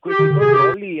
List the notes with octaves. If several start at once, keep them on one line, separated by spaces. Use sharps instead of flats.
G4
D#3
D3
C3 G#4
G4